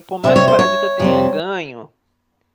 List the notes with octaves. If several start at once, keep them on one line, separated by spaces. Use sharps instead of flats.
F2 C3 G3 C4 E5
C#5
C5
C#5
F2 C3 G3 C4